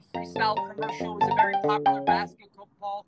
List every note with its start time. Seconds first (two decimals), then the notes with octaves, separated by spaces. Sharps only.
0.14 F2 A#5
0.36 G1 A5
0.57 G3 A#5
0.78 D3 A5
0.89 A#5
1.00 F2
1.21 G1 A5
1.31 A#5
1.39 G3 A5
1.53 G5
1.64 D3
1.86 C#3 G5
2.07 F2 G#5